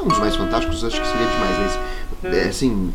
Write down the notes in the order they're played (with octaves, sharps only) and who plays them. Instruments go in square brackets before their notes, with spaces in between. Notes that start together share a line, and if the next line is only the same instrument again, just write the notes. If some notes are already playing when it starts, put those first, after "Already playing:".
[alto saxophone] E4 [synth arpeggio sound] C#6
[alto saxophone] D#4 [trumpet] F#4
[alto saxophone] F#3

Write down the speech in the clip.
um dos mais fantásticos, acho que seria demais, mas é, assim,